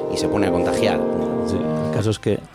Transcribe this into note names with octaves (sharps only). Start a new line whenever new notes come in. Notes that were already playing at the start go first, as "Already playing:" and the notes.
Already playing: F2 C3 D#3
D#4
C4
A#3
D#2 D#3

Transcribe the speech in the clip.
se pone a contagiar. Sí, el caso es que...